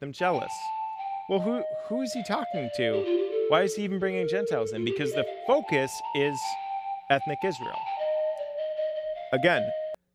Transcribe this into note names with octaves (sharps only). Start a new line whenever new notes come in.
A5
G5
A5
A5
G5
D#5
F5
D5
G4
F4
G4
A4
A4
A#4
A4
F4
G4
A4
D#5
F5
G5
A5
A#5
A5
G5
G5
A5
A5
A#5
A5
G5
D#5
D5
D#5
D#5
D#5
F5
D#5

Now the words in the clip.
them jealous. Well, who, who is he talking to? Why is he even bringing Gentiles in? Because the focus is ethnic Israel again,